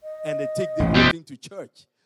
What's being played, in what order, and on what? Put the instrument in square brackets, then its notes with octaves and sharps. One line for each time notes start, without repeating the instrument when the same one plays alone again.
[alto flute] D#5
[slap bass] A1 F2
[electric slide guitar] B2 [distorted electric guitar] G3 C4